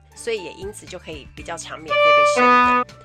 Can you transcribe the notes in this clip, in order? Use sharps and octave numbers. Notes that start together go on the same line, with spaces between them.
D5
B3